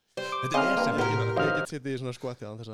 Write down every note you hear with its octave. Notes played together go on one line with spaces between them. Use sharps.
G3 C5
D6
A2 C#3 C4 D#5 C6 F6
G2 A#3 B4 G5
A2 G4 A#4 B4 F#5
E3 F#3 D#4 C5 D#5 F5 F6